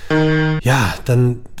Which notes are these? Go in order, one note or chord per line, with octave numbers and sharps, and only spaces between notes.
D#3